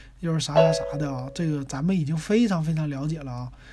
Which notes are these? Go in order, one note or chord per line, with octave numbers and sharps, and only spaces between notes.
B4 C#5 E5 A5